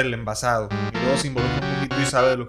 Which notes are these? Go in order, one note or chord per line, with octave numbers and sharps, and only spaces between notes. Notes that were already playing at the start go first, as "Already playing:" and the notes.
G#2 G3
F3 A3 A#3
D2 B2 F4 F#4
C#3 F#3 G4
C3 C#4 F#4 F6
F#4 F5